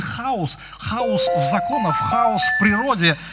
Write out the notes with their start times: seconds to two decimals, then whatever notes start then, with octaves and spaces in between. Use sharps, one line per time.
1.00 C5
1.27 F5
1.73 A5
1.89 E6
2.12 F#5
2.42 A6